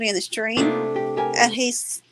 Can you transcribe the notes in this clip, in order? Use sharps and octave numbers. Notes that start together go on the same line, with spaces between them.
C3 A3 A#3 D4 D#4 F4
G4
G4 A#4 G#5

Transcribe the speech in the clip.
me in this dream, and he's